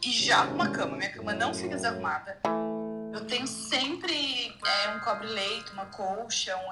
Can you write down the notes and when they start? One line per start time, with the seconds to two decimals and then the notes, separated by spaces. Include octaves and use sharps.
0.19 G#1 C3 C#4 D4
1.14 F#2 A2
2.45 E3 A3
4.62 C6 D#6 F6 G6 G#6 C7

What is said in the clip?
e já arrumo a cama. Minha cama não fica desarrumada. Eu tenho sempre é, um cobre-leito, uma colcha, um